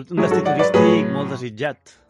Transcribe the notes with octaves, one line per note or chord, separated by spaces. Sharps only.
G#2 F#3 E4 G#4
F#4 A4
D5 F#5
B4 D5
A2 F#3 G#4 B4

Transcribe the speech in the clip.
un destí turístic molt desitjat.